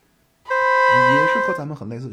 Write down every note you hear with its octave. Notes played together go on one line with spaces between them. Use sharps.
C5 B5